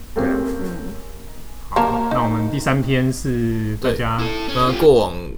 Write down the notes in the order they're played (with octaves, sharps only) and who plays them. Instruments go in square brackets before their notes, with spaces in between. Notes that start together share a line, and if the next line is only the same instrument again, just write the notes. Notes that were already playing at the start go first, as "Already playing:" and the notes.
[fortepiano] A3 A#3 C4 C#4 G4 G#4
[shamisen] A#3 A#4 A5
D#4
[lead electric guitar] E4 A4
C#4
F4 G4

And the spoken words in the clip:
对啊，嗯，好，那我们第三篇是大家，那过往